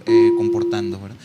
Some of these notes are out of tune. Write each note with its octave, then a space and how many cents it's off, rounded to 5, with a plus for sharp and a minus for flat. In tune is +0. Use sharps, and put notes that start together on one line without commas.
F4 -20